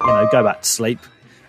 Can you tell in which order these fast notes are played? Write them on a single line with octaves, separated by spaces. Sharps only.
D6 C6 D#5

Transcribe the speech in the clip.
You know, go back to sleep.